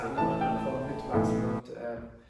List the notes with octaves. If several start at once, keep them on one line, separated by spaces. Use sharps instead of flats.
A1 A2 E3 A5
G5
B1 A2 E3